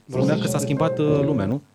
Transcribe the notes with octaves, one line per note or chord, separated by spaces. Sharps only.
B1 B2 G#3 C5
C#5
C5
D2 C3 E3 C#5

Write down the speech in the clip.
spunea să că s-a citesc. schimbat uh, lumea, nu?